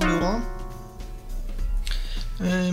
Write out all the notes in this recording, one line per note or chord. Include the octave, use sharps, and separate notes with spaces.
F#3 D#4 F4 F#4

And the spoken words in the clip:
było y,